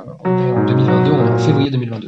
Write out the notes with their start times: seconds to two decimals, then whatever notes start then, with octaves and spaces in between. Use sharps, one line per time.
0.25 F#3
0.56 G#2
0.88 F#3
1.20 A#2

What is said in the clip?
on est en 2022, on est en février 2022.